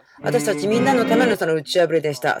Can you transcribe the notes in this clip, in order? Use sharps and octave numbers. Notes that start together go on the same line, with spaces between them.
D3
C3 F3 G3 G#4 C5
F#3 G3 D4 A#4